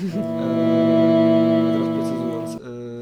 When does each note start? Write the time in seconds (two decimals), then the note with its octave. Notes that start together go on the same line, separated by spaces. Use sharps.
0.12 A#2 E3 E4